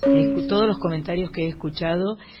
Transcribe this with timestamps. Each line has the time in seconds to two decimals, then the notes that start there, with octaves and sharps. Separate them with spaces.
0.03 C#4 C#5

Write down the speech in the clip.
He escu- Todos los comentarios que he escuchado,